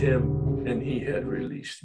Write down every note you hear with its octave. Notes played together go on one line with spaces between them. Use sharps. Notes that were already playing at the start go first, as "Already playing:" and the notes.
Already playing: E1 D2 C#3 G3
C#2 C#3 G3
D3 G3 B3